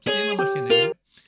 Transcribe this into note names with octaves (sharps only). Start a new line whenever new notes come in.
G#4 C#5
G4
F4 A#4